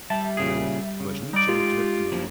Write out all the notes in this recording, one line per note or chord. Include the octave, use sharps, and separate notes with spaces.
G3 G4 E5 A5
A#2 C#3 G#4
C#3
G3 D#4 D5
G#3 F4 G4
F3 A#3 D4 E4